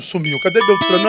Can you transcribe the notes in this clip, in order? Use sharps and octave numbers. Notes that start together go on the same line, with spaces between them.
C#7 G7
B5 D6 A6
E4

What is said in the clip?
Sumiu. Cadê Beltrano?